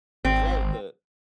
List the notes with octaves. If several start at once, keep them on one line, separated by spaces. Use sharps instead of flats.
G#1 C4